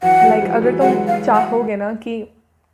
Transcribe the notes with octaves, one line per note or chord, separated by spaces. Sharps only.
E3 F#3 F#5
F#3 G#3
F3 G3
E3 F#3
F#3 G#3 F#5
F5
F#5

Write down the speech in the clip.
like अगर तुम चाहोगे ना कि